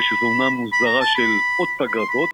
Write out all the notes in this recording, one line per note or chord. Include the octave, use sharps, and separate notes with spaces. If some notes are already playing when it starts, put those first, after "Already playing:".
Already playing: B5
B5
A#5
A5
B5
B5
C6
B5